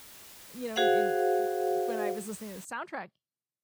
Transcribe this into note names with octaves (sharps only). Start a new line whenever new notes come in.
F#4 G#4 C5 F5 F#5